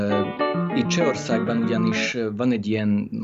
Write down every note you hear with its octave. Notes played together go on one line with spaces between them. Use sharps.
D4 F#4 A4 D5
B3
D4 F#4 A4 D5
F3
A#3 D#4 G#4
F3
A#3 D#4 G#4
D3
F#3 A#3
D3
F#3 A#3
F3
A3 C#4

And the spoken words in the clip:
Itt Csehországban ugyanis van egy ilyen,